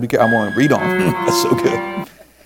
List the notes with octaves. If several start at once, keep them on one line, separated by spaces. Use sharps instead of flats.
G#6
F#3
F4
G3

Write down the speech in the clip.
be careful. I want to read on. That's so good.